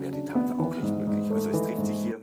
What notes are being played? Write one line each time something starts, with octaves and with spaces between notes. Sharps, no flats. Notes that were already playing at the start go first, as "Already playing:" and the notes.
Already playing: C#3 F#3
D4
B3
E3
G#2
G#2
A3
E3
G#2